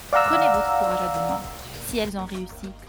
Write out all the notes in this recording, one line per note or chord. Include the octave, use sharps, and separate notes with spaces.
D5 F5 F#5 A#5 E6